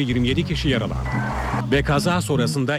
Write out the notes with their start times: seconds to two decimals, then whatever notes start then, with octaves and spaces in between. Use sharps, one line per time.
0.10 F#1
0.30 F#2 C#3
0.51 B1
0.71 B2 G#3 C#4
0.92 B1
1.12 B2 G#3 C#4
1.32 B1
1.53 B2 G#3 C#4
1.74 B1
1.94 B2 G#3 C#4
2.14 G#2
2.35 D#3 A#3